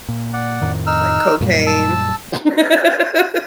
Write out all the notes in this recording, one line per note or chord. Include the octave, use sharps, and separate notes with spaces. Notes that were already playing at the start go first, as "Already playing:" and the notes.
A#2
D5 F#5
F2 A2 D#3
D#4 E6 F6
F#2 A#2 G3
A5 E6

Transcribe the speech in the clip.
Like cocaine.